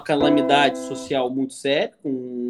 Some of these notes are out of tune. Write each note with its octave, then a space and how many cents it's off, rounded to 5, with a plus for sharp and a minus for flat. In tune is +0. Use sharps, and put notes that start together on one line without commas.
C4 +0 E4 +0 B4 +45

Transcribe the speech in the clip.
calamidade social muito séria, com,